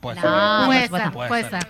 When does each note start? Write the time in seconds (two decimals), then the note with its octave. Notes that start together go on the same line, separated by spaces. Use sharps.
0.23 D#4
0.58 C4